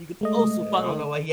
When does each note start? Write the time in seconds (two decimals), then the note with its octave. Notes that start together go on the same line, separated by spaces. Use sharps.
0.21 G#3 A3 D#5